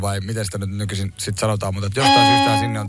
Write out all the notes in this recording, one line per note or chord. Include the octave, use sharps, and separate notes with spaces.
C#4 G#5